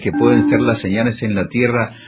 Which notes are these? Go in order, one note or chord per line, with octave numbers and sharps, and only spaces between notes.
D4
F4
D4